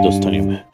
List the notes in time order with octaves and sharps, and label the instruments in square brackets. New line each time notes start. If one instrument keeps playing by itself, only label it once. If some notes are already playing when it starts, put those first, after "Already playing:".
Already playing: [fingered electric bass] G2 [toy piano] D#4 F5